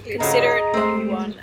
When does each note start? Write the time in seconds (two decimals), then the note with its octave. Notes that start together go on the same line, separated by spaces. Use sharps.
0.20 C#3 F3 F#3 G#4 D#5 A#5
0.74 G#3 A3 C4 C5